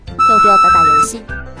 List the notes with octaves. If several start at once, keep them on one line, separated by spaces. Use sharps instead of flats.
E6